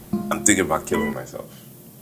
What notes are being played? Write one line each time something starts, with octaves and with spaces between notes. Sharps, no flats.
G#3 F4
A3 B5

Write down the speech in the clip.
I'm thinking about killing myself.